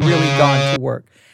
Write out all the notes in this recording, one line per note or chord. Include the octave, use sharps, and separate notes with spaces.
D#3
C#3